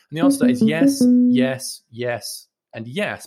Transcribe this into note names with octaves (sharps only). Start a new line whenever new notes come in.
C#4
B3
A3
C#4
B3